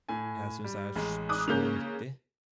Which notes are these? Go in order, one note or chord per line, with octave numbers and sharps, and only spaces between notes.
A2 G#5
G3
A1 G#3
D6 D#6 F#6
C#3 A#3 C#4 G6 F7